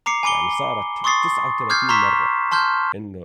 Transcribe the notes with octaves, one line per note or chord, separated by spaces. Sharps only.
A#5 D6 C7 C#7
G#5 B5 D6 C#7 G7
C6 C#6 D#6 A6 C7
D6 F6 G6 G#6 C7
A#5 C6 C#6 E6 B6 E7
A5 C6 F6 G6